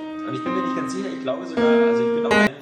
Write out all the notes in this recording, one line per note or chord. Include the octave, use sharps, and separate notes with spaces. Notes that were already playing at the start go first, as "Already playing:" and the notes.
Already playing: D#4
C4
A#3
G#3